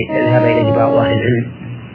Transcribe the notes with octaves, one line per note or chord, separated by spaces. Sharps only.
D#4
C#4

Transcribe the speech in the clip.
ذهب إليه بعض أهل العلم